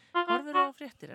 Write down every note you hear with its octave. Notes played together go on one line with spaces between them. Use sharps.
F4
F4
F#4